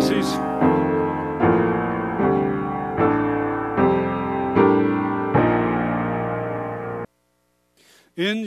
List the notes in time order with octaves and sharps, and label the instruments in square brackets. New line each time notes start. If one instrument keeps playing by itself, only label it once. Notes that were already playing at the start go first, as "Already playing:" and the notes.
Already playing: [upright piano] D2 C3 G3 C4 D#4
F2 D#3 A3 C4 F4
A1 A2 F3 A#3 F4
D2 C3 G3
A1 A2 A3 D4 A4
F2 C3 G3 C4 G4
A2 G3 D4 G4 A#4
A#1 A#2 F3 A#3 D#4